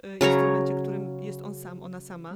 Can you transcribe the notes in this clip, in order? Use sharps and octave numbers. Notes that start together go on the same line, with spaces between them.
C#3 F#3 C#5 A#5